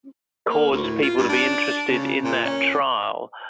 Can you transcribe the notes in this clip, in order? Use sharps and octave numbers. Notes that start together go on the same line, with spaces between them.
A#3
D2
A2
F4
G2
D4
C#3
A#2
C#4